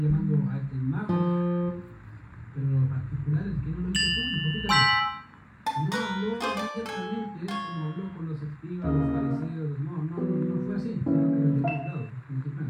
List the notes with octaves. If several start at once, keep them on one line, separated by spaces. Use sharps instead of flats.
G3
F3
A6 F7 F#7
G#5 C6 E6 G6 B6 F#7
A5
A#4 B4 A#5
F4 G#4 C5
D5 A5
A4 G#5
F4 C#5
D#2 C#3 E3 A#3 D#5
F#3 B3
G2 E3 A#3 C#4 E4
F5 E7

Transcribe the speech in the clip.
llamando a estos magos, pero lo particular es que no lo hizo público, fíjate. No habló abiertamente como habló con los escribas, los fariseos, no, no, no, no fue así, sino que los llamó a un lado.